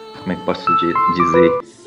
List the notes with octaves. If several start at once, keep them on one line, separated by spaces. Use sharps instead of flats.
E6
C6
D6
B4